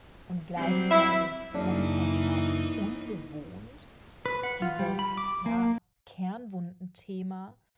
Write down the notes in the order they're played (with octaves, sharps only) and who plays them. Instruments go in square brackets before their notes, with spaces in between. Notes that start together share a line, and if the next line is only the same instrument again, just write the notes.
[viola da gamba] F#3 G3 C4
[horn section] E4 [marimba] E5
[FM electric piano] F#2 C#3 D4 [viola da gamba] E3 A#3 D#4
[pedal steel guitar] B4
F#5
F4
G3
B5
D6
A#3